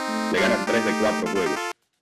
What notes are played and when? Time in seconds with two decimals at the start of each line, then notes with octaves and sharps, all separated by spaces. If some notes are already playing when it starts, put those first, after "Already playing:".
Already playing: C4 D#4
0.08 A3
0.37 G3 D4 F4
0.67 A3 D#4 G4
1.26 F4 A4
1.36 F4 A4
1.46 D#4 G4
1.56 F4 A4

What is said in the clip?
le ganan 3 de 4 juegos